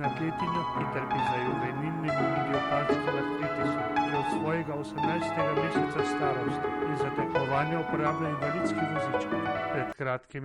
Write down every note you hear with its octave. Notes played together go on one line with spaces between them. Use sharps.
C#2 B2 G#5
B5
C#6
B5
C#2 B2 B5
G#5
A5
G#5
D2 C#3 E3
E5
D2 C#3 E3 F#5
F#5
D5
E5
E2 D3 G#4
B4
E5
E2 D3 E5
F#5
G#5
A5
G#2 E3
A5
G#2 E3 G#5
E5
C#5
G#4
E2 D3 F#4
G#4
F#4
E2 D3
G#4
G#4
G#4
F#2 E3 A4
B4
F#5
F#2 E3
C#6
D5
E5
G#2 E3 E5
F#5
C#5
B4
G#2 E3 D5
F#5
E5